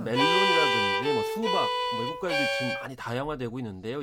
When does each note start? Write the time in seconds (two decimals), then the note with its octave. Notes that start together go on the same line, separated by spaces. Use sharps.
0.15 G4 B4
1.02 A4
1.43 B4
2.28 C#5 G5